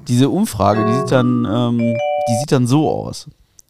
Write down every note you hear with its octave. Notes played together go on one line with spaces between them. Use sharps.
F#3 F#4 G#4 E5 C#6
D4 D#4
D5
D5 F#5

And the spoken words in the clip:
Diese Umfrage, die sieht dann, ähm, die sieht dann so aus.